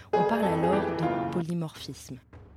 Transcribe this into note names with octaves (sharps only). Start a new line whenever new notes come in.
G1 G#4
F2 A4
G#4
E3 G4
F#1 F4